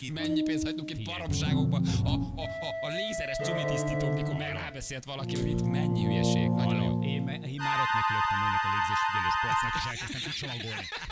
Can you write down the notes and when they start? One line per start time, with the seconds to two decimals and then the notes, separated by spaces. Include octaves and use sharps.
0.19 D#4
1.28 F#2 D3
1.46 B2 D3 F3 C4
1.87 C#2 G2 B2 F3
2.01 E1 A2 A3 C#4
2.40 E5
3.39 D3 D#4 A4 C5
5.19 A#2 F3
7.58 A5 A#5 C6 D#6 F#6 G6